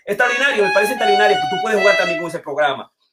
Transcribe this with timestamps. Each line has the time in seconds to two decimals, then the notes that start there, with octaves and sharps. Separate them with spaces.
0.21 C#5
0.60 G#5
0.99 F#5
1.78 E5